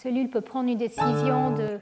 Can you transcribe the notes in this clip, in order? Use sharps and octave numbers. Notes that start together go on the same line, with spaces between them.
D3 G#5 A5 E6